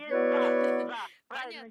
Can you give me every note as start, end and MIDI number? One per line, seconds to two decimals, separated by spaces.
0.11 0.88 59
0.11 0.88 64
0.11 0.88 66
0.11 0.88 71
0.11 0.88 73
0.11 0.88 74